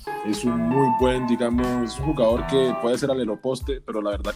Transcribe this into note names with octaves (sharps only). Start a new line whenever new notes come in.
G#4
E3
A5
A5
G#3
B2
G#5
E2
G4